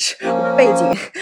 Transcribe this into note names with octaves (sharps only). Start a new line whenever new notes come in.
F3 A#3 C#4 G4
A#4
G#4